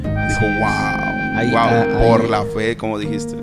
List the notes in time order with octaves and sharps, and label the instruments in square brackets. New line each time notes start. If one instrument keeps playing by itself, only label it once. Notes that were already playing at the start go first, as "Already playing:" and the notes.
[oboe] G5
[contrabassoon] F1
[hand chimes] A#4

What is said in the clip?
Así Dijo, es. wow, Ahí- wow, por ahí- la fe, como dijiste.